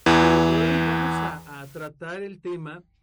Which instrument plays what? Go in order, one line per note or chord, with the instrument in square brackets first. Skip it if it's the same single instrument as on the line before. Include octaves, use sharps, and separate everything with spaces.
[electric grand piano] E2 E3